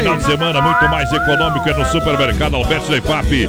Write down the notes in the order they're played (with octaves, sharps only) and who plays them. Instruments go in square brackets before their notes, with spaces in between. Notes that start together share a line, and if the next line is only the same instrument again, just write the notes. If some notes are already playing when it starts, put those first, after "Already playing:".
Already playing: [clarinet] E5
[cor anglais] B3
C#4
C4
[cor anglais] B3 [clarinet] F5
[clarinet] D#5
[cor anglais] C4 [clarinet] E5
[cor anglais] C#4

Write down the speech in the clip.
Final de semana muito mais econômico é no supermercado Alberti da IFAP.